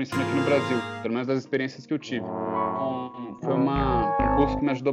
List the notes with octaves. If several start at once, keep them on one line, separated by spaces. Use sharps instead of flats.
G#2 E3 A#3 C4 F4 G#4 A4 F5
F#2 A2
B5 C#6
B2 E3
A1 A#4 C#5 G#5
G#1 C4 C5 A5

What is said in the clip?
o ensino aqui no Brasil, pelo menos das experiências que eu tive. Então, foi uma, um curso que me ajudou